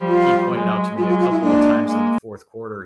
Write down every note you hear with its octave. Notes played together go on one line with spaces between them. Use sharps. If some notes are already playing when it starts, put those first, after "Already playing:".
Already playing: F3 G3
F4
F#3 G#3
F#3 G#3 F4
F4
F4
E4
G#3 A#3 D4
G#3 A#3